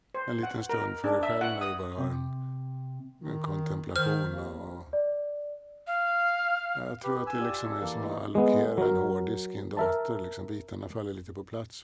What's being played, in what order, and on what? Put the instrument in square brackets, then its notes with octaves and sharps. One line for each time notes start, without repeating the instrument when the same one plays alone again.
[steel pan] C5
F#5
A#4
D4
E5
F#5
D#6
[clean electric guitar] C3
[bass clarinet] D#3
[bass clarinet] D#3 [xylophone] C5 F6
[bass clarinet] D#2
[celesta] D5
[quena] F5
[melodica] G4 B4
G#5 E6
[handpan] F4 G4 D5
[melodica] A4
[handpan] E3 A4 [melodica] A#3
[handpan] A3 D#4 E4
[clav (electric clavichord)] G#3 B3
F#3 A#4
A#4 E5 A5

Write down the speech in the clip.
en liten stund för dig själv när du bara har en, en kontemplation. Och, och jag tror att det liksom är som att allokera en hårddisk i en dator. Liksom bitarna faller lite på plats.